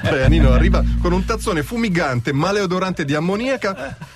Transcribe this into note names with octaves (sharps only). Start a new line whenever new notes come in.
A1 A#2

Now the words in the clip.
Brianino arriva con un tazzone fumigante, maleodorante di ammoniaca.